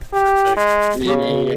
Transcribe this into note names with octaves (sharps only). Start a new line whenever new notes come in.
G4
G#3
C#3